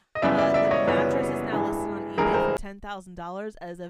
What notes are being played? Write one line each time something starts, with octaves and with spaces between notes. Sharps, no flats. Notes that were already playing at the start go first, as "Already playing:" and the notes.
D#5
F#2 C#3 E3 G3 B3 D5 E5
D5 E5
D5 E5
C#5 D#5
F#2 C#3 E3 G3 B3 B4 C#5
A1 G2 E3 G#3
A1 G2 E3 G#3 G#4 A#4
A#4 C5